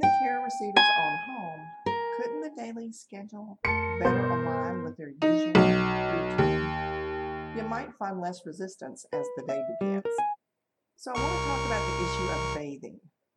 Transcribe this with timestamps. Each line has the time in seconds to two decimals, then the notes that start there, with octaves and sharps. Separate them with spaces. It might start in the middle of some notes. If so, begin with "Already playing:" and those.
0.03 G5
0.76 G#5
1.86 A#4
3.65 F2 A3 A#4 A5 C6 C#7
4.05 G2 B2 E3 B3 C5 G6
5.22 D#4
5.55 B1
6.38 D#2
9.13 B4
9.49 E5
9.81 G3
10.05 A#4
10.18 G#5
11.15 C2 A#4 C#6